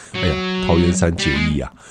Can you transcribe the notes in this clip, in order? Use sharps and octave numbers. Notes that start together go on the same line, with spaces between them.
F#3
G3
G#3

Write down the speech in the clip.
哎呀，桃园三结义呀！